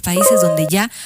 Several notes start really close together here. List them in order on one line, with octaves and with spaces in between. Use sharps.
C#5 D#5 C5